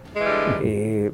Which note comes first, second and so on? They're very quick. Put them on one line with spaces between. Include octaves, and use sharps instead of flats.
G#3 E3 G3 D3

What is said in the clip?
eh,